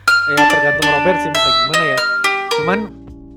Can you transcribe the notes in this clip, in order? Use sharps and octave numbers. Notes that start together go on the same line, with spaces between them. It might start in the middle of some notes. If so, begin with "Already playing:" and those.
F6
D4
D5
D4
E5
D#5
F6
G4
A#4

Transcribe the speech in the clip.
ya tergantung Robert sih mau kayak gimana ya. Cuman